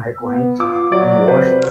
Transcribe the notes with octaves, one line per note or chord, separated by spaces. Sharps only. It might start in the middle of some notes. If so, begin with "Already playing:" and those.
B3
F4 D6
F#3 D5
C3 B4 C5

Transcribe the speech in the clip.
recorrente em Washington.